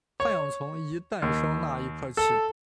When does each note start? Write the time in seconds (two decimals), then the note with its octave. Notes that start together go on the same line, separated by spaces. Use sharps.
0.20 C#5
1.22 D#2
2.17 A4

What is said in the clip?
太阳从一诞生那一刻起，